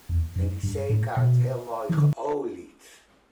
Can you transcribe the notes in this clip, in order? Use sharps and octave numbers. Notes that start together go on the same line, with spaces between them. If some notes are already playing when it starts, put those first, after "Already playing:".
E2
F#2
G2
A2
B2
E3
D3